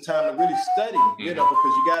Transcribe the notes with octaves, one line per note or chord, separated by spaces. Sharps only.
D#5
F#5
G5
F#5
B5
B5
C6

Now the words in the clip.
time to really study, you know, because you got